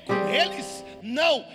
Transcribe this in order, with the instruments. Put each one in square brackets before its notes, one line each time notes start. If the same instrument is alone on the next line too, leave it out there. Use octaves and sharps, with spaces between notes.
[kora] G3 C4 G4 G#4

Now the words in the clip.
com eles? Não,